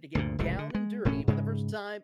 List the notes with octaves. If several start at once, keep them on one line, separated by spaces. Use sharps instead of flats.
D2 G2 A#2
F1 C#2 A2 C#3
D3
G#3
E1 A2 B3 C#4
G#2 C#3 G#3